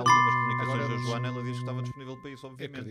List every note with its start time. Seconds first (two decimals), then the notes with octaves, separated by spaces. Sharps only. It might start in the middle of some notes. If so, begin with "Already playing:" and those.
0.06 B2 B5 C6 D6 A6 C7